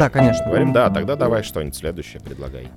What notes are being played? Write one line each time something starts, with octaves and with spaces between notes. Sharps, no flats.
E2 E5
C3 E3
G2
E3 A3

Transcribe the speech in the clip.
Да, конечно. Говорим, да, тогда давай что-нибудь следующее предлагай.